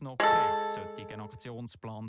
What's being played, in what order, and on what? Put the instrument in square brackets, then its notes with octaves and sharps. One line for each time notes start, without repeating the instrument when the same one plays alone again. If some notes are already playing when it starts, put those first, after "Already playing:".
[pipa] G#3 A4